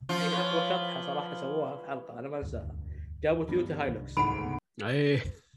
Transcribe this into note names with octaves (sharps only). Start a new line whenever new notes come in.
F3 F4
E3 B4 C#5
E1 D2 G2
G2 E3 B3
C2 D#3
D2 G#2 F#5 B5 D7
C#3 B3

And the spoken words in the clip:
هي أقوى شطحة صراحة سووها في حلقة أنا ما أنساها. جابوا تويوتا هايلوكس إيه.